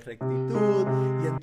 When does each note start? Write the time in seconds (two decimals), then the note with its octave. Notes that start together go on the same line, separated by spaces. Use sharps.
0.21 C3
0.55 G#3
0.87 C3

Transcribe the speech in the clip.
rectitud, y en